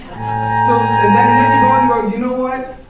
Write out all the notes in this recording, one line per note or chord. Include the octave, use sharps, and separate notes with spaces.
A2 G5 G#5 A#5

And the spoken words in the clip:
So, and then, and then you go and go, you know what?